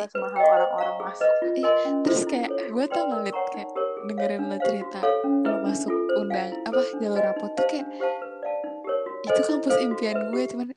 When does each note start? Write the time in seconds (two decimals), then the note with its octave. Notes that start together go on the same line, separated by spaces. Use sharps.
0.15 B4
0.36 D#5 G5
0.57 C5
0.78 F5 A#5 C#6
1.00 G#4
1.21 B4 D#5
1.42 F4
1.63 A#4 D#5 G#5 C6
1.85 C#4
2.05 F4 A4 C5
2.27 E4
2.48 A4 C#5
2.70 F#4
2.90 B4 D5 G5 C6
3.12 A#4
3.33 C#5 F#5 A#5 C#6
3.54 D#4
3.75 G4 A#4 C#5
3.97 G#4
4.18 C#5 F5
4.39 D4
4.60 G4 C5 F5
4.81 F#4
5.03 A4 C#5 F5
5.24 C#4
5.45 E4 G#4 B4 E5
5.66 D4
5.88 F4 A4
6.09 C5
6.30 F5 G#5
6.52 E4
6.72 A4 C5
6.93 D4
7.15 F#4 B4 D#5 G#5
7.36 D#4
7.57 G4 C5 F5 A5
7.79 D4
8.00 G4 C5 F5 A5
8.22 B4
8.43 D5 F5 A5
8.64 D#4
8.84 G4 A#4 C#5
9.06 F#4
9.27 A4 C5 D#5 G#5
9.49 E4
9.70 A4 C5 F5
9.91 F#4
10.12 B4 E5
10.33 G4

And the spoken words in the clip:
nggak semahal orang-orang masuk. Terus kayak gue tau nggak Lid, kayak dengerin lo cerita lo masuk undang apa jalur rapot tuh kayak itu kampus impian gue cuman